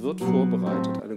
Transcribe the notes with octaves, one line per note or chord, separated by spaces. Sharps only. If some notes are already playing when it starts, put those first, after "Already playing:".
Already playing: F#3
B2 F#3 B3
A2 A3 C4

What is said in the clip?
wird vorbereitet, eine